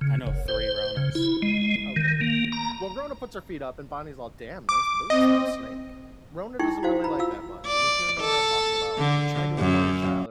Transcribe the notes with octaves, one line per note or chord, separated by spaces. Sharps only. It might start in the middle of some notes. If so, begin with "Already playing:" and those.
C#3
F#1
C5
C#3
E4
G#3
D#3
A#3
A#5
D6
C4 D#5
D#4 E4 G#4 G5 C#6
E4 F#4 C5 F5
A#5 B5
F4 F5 E6
D5
A4
D3
F#2